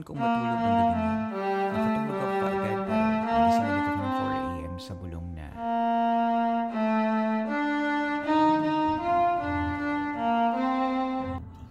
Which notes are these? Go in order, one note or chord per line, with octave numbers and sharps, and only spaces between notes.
A#3
A#3
A3
G3
A3
G3
A3
A#3
D4
C4
A#3
A3
D4
D#4
D#4
F4
D4
D4
A#3
C4